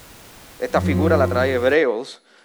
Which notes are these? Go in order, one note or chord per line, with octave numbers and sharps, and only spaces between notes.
F#2 F3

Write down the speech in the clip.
Esta figura la trae Hebreos